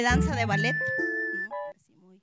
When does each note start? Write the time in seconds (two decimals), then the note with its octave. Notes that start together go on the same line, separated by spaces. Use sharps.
0.10 D2 E3 F#3 A4
0.31 G#2 A#3 G#5
0.52 D#3 A6
0.81 C5
0.98 E4 F4 A4
1.51 D5 G#5 B5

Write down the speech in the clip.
danza de ballet, ¿no?